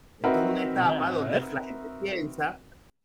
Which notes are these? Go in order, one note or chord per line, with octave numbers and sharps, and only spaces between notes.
C4 D#4 F#4 A#4 B4 E5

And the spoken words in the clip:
esto es una etapa donde la gente piensa